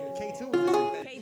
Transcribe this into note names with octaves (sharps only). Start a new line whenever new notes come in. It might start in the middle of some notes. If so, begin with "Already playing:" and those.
Already playing: C#4
F4
F#4
G#4